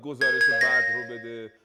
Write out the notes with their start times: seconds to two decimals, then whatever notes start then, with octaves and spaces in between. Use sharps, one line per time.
0.21 A#4 G#6
0.41 G#6
0.51 C#5 F5
0.61 A#6